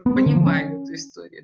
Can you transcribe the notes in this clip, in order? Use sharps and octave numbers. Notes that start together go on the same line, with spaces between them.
B3
C4
D3
F3
C#4